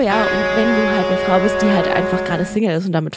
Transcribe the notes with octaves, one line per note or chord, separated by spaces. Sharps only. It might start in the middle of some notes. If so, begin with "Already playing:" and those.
F#3 G#3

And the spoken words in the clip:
ja. Und wenn du halt eine Frau bist, die halt einfach gerade Single ist und damit